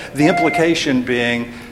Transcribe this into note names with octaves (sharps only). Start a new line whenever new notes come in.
F5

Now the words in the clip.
The implication being